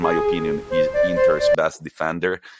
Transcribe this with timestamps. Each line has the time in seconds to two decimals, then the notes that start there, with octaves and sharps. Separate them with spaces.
0.02 G#4
0.71 C5
0.94 D5
1.16 C5
1.39 D5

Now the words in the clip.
my opinion, is Inter's best defender.